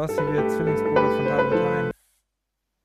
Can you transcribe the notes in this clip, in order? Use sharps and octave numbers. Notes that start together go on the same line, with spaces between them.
G2 A4
B4
A4
A3 G4
G2 A4
A4
A3 G4 B4
G2 C5
B4
F3 A4 C5